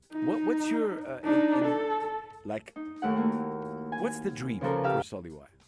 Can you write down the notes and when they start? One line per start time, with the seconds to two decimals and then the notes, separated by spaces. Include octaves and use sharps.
0.12 D#4
1.24 D4 D#4
1.64 A4
2.76 D#4
3.02 D#2 A3 E4 F#5
3.16 A#3 F#4
3.92 G#5
4.61 C#3 E3 F3 F4 A4 A#4
4.84 G4 E5 F5 F6